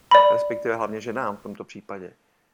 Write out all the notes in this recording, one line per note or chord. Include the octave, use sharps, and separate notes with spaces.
D5 B5